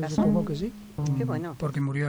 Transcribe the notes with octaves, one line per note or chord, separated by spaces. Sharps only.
G#3
D3